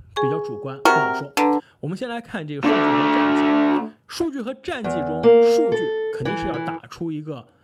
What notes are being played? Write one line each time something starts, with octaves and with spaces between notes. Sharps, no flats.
G#4 G#5 C#6
C3 F#4 A#4
D3 D4 B4 A#5
D3 A3
E2
A#3
A4
E3
E3